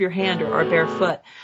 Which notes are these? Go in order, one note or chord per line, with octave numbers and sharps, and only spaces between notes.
A2 B4
A4
B3 F#4
G#4